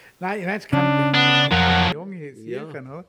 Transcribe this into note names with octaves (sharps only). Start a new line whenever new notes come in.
C#3 C#4 D4
B3 D4
F2 F3 F#3 A#4 F#5